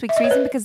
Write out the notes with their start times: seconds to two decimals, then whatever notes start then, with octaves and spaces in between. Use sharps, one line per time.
0.09 E5
0.17 D#5
0.24 C#5
0.31 B4